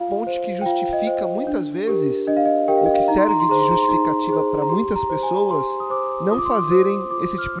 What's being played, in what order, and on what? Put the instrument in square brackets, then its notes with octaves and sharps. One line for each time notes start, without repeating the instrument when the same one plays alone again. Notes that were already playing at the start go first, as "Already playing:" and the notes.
Already playing: [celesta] F4 F5
C5
G5
F4 F5
D#5
C5
D4
G4 A#4
D4 D#5
F5
D#5
G4 A#4 G5
F5
D#5
F5
D#4 A#5
C6
A#5
C6
G#4 C5 A#5
C6
A#5
C6
D#4 A#5
G#4 C5
A#5
G4 C6
A#5
C5
G#5
G4 C6
D#6
C5 D6
F4 D#6
D6
C6
D6
C5 D#6
F4 D6
F6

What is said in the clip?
ponte que justifica muitas vezes ou que serve de justificativa para muitas pessoas não fazerem esse tipo